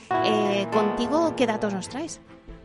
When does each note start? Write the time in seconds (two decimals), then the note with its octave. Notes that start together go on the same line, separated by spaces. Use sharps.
0.11 A#2 B3 C#4 E4 F#4
0.45 E3
0.72 G#3 A3 B3 A5